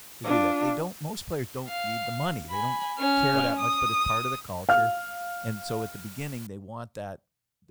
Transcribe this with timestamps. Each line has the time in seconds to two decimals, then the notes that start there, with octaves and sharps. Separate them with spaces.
0.24 D4 F4
1.68 F5
2.49 G#5 B5
2.99 C#4 F6
3.58 D#6
4.69 F5 F6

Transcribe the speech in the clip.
to do that. They don't. Most players don't need the money. They don't care Right. that much, but it's part of the culture. And so at the beginning, they want that.